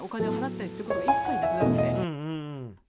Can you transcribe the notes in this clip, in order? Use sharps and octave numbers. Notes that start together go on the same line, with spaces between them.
A2 F#3 B3 A4
C#5
G#5
F#5
E5
E2 B2 A3 C#4 D#5
D#5